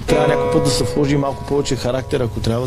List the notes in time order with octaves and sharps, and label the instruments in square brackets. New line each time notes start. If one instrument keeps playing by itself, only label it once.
[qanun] C#3 G#3 B3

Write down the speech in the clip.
Трябва някой път да се вложи малко повече характер, ако трябва,